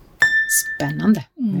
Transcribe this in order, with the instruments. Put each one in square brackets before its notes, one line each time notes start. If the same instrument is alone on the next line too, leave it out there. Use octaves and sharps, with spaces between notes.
[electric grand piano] A6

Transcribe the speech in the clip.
Spännande, mm.